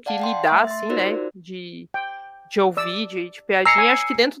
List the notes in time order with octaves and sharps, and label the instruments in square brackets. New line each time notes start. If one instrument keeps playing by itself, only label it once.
[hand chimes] D5 F5 F#5 A5
F#5 G5 C6
A3 E5
C6 A6
D#4 F4 F#4 A#4 C5 D5
[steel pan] G5
D5 E6
[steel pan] G#5 A#5 [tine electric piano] E6 C7 C#7
[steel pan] G#5